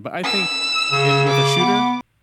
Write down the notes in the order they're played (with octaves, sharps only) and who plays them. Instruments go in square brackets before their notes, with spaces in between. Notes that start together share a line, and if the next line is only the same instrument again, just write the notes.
[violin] E6
[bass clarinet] C#3
[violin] D6
[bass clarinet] B3